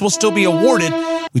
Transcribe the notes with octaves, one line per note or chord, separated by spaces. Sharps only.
E4